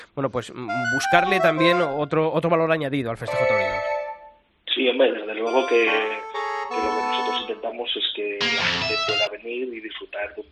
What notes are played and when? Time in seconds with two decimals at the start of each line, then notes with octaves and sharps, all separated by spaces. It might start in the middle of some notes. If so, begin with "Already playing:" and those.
0.69 F5
0.84 F#6
1.03 G5
1.25 F#4
1.39 E5
1.57 C5
1.72 F5
3.28 C5 D5 E5 A5 C#7
5.46 F4 D6
5.87 D4 F4 G4 C#5
6.00 A4
6.34 G#4 A4 C#5 A#5
6.71 B3 A4 A5 C#6 E6
8.42 A#3
8.59 F2
8.82 E5
9.09 F5